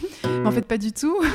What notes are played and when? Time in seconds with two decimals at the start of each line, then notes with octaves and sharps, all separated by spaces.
0.24 B2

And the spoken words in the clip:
Mais en fait, pas du tout.